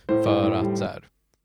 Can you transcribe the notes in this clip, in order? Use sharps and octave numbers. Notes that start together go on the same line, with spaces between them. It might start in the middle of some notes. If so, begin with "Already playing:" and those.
A2 C5
A2
A2
G3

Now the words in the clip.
för att så här,